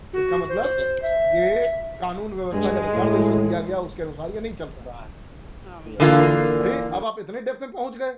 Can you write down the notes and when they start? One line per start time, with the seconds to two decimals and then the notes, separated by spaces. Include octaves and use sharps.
0.13 F#4
0.49 C5
1.02 E5
2.53 G2 G#3
2.93 A2
6.00 D3 E3 A#3 F4